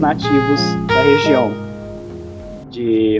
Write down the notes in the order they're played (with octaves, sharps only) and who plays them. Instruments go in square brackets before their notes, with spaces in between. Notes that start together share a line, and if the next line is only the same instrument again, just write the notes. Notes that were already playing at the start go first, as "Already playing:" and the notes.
Already playing: [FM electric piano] A#2 F3 G#3 C#4 F4
[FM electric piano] A#2 [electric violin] G#4
[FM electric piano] F3 G#3 C#4 F4
[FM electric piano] G#2 [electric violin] A#4
[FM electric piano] G#3 F4 G#4 D#5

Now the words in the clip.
nativos da região de